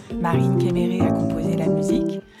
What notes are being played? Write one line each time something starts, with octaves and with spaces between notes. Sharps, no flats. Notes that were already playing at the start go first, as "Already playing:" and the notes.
A#3
C3
F3
A#3
A1
A1
G3
G3
E3